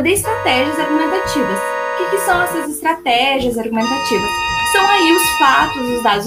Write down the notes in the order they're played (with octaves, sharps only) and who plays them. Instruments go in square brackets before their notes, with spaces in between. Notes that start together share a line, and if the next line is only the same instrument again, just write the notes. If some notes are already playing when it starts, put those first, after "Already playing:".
[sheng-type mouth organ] B4 C#5 D#5 A#5
[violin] A#5 D#6